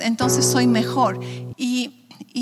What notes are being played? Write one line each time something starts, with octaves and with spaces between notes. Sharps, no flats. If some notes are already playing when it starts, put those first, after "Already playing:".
B2 F#3 G#4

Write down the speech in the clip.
entonces soy mejor. Y,